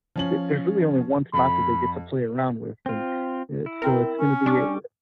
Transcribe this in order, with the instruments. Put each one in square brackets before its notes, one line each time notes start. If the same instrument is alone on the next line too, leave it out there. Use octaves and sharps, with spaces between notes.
[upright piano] F3 C#4 F#7
[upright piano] F2 [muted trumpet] B5
[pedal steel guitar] C4 F4
E4
[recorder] C4 [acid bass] A#4
[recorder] C#4
[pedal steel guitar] G3 C#6 D6 [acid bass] D4